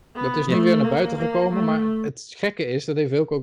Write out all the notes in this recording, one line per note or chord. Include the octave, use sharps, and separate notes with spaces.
B3
A3
A#3
A#3
A3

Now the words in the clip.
Dat is nu weer naar buiten gekomen, maar het gekke is, dat heeft Wilco ook